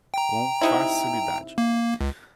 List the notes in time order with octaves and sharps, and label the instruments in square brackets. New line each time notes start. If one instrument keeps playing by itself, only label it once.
[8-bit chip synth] G5 A#5
[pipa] C3 D#4 E4
[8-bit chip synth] A#3
C#2